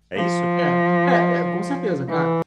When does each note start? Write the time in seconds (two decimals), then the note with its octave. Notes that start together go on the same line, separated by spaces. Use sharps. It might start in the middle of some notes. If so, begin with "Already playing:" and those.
0.16 F3
2.09 E3